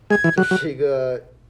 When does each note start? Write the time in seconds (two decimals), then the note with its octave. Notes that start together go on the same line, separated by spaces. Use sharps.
0.10 G#3 G#6
0.24 E3
0.37 F#3 F#6
0.51 F#3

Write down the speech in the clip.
这是一个